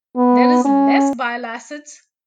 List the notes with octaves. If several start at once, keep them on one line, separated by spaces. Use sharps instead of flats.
B3
C#4